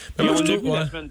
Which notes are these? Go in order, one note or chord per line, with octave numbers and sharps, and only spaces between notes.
D#4